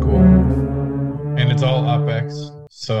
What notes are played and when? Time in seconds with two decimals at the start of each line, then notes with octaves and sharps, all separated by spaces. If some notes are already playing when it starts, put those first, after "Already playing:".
Already playing: D2 C3
0.15 F#3
0.49 C#3
1.17 D3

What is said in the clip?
cool. And it's all UpX. So